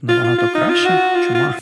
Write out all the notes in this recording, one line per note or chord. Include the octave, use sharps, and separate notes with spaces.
F4
F4
F4
D#4
F4
F#4
F4
F4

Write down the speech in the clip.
набагато краще. Чума